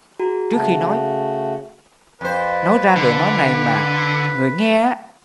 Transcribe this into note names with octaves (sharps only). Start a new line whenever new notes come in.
F#4 G#4 A#5
C#3 A3 F#4 A5
F2 B4 C5
D3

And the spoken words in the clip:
trước khi nói. Nói ra lời nói này mà người nghe